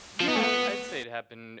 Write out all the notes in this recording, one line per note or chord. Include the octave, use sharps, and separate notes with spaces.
F3
B3
A3
B3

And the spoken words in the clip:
Yeah, I'd say it happened.